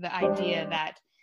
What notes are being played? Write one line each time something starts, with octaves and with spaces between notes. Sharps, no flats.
G3 D4 G4 C5 D#5